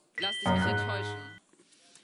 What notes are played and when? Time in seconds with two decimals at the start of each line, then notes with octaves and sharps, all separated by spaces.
0.18 B6 G7
0.46 F#2
0.62 G#2 F#6